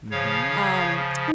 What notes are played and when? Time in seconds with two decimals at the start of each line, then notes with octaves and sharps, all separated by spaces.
0.10 C#3 F3 C#5 F5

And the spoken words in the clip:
Mm-hmm. Um, you